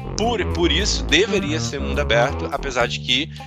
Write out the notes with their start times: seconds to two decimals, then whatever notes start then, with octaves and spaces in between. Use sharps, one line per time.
0.04 F#1
0.40 E2
0.63 C#2
0.83 A1
1.28 G3
1.47 A#2
1.79 C#2
2.13 C#3
2.29 E2
2.58 E1